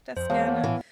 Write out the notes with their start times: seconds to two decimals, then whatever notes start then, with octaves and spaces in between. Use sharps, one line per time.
0.17 F2 C5
0.30 E2 G#3 C#5 F5 A5
0.48 E3 B3
0.64 A2 E3